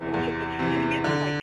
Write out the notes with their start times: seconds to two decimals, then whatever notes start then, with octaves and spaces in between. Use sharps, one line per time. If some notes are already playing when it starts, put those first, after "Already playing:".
Already playing: E2 C3 E3
0.14 E2
0.59 C3 E3
1.04 D3